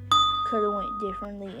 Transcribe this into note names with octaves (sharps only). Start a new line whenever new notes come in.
D#6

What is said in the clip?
could have went differently